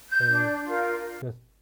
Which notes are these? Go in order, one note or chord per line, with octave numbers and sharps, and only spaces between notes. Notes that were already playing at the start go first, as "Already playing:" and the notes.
G6
D4
F4 A#4